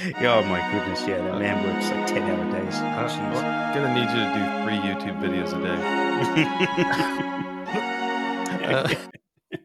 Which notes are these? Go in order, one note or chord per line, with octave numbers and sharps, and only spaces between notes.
F#3 B3 D#4 F#5 A#5
F3 G#3 B3 D#4 F#5 A#5
D#3 A#3 D#4 F5 G#5
F5 G#5
G#3 C#4
F3 G#3 C#4
F#5 A#5
F#3 C#4 G#5 B5
F#3 A#3 C#4 F#5 A#5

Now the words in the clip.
yeah. Oh my goodness, yeah. That Uh, man works like ten hour days. Uh, Jeez. well, gonna need you to do three YouTube videos a day. Uh,